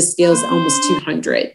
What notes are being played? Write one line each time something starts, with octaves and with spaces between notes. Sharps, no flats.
B4
A#3 C5
C4
C#4
D4